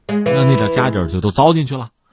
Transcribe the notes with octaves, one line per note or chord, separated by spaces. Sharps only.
G#3
E3
G#3